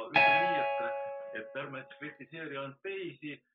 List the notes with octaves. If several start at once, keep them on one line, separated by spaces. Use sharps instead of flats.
C#5 E5 G#5